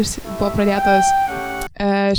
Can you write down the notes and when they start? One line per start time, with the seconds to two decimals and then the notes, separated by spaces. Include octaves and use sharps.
0.24 A3 E4 G4 E5
0.76 G5
1.28 A3 C#4 G4 F#5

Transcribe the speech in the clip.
ir buvo pradėtas e,